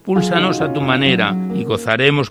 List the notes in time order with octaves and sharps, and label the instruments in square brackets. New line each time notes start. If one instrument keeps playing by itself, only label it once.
[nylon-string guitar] F#3 [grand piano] F4 G#4
[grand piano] F4
[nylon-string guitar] C#3 [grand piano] D#4 F#4
[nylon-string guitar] C#3 [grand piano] C#4 F4
[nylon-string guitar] C#3
F#3
F#3
A#3